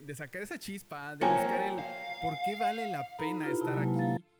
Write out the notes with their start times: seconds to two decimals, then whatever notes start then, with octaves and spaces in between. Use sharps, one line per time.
1.21 F3 F#3 A#3 C4 C#5 G5 G#5 A#5
1.79 F5
3.19 D#4 A4 A#5 B5
3.42 E4 F4 G4 B4
3.61 C3 A5
3.74 F#3 G#3 A#3 E4
3.96 F5 A6